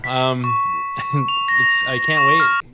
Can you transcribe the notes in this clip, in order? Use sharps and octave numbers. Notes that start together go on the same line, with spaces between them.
B6
C#6
F7
A#6
C#6
F6